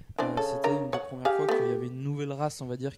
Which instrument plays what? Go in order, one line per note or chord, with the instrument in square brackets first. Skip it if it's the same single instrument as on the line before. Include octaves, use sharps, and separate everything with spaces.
[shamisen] E3 C4 D4
[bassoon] C#3 [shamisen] A4
[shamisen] D4 A#4 A#5
C#5 F#5
[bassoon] G4 [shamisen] G#4 F5
[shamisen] A3 B3